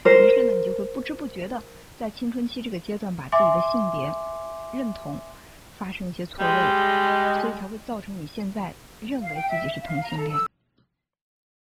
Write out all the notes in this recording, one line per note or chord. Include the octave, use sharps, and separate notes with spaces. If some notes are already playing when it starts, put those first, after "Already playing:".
A#4 C5
E5 G#5 C6 D6
G3 G#3
F5
G5
E5
F5
A#5
A4
E6